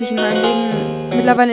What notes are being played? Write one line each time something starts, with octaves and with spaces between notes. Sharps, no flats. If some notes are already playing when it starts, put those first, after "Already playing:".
Already playing: B3
D#4 F#4
F3
F#4
F4 G#4
D#2
F#3